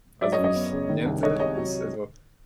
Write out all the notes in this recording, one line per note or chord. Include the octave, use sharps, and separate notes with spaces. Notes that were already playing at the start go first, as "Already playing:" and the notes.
F#3 D5 E5
C#5 D#5
F#2
C#5 D#5
B3
C#3
D#3
C2
G#3 C#5 D#5
C3 C#5 D#5
F#3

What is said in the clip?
Also wirklich niente. Ist, also,